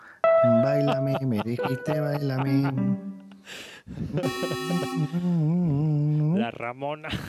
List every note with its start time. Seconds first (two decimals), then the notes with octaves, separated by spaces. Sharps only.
0.24 E5
1.59 B4
1.87 D#5
2.47 C#4
2.77 G3
4.23 C4 F#4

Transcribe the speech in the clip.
Bailame, me dijiste, bailame. La Ramona.